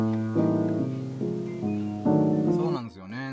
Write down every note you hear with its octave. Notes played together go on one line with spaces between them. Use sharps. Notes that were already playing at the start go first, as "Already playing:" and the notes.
Already playing: A2
E3 G3 A#3 D#4
C3
F3 G#3
G#2
D#3 F#3 A3 D4
F3